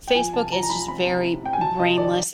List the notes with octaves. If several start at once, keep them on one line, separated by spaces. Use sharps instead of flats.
G5
F3 G#5
C3 A5
F3 A#5
A#5
F3 B5
C3 B5
C3
C3
C3 G5
G#5
F#3 A5
C3 D#5
D#3 D5